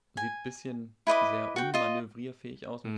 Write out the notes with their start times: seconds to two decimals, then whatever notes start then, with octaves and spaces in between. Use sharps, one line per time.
0.17 G#5
1.07 E4 B4 D#5 D6
1.56 F#4 G5
1.74 F4 D#5